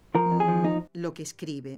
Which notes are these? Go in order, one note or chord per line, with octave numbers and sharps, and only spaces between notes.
F3 A#4
F2
G#4
F3
D#4